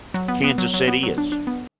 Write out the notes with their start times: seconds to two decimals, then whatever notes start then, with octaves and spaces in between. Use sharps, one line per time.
0.14 F#3
0.28 B3
0.44 B3
0.58 F#3
0.74 F#3
0.88 B3
1.03 F#3
1.18 D4
1.32 D4
1.47 B3